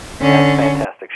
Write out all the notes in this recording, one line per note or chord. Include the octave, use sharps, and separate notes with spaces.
D3 C#4